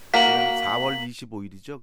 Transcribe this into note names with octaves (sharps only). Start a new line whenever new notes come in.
A#3 F#4 B6 F#7